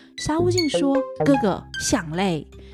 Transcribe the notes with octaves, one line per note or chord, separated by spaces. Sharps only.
B6
A1
C#7
F3
C5
D#3
G#5
G6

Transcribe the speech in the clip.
沙悟净说：“哥哥，响嘞！”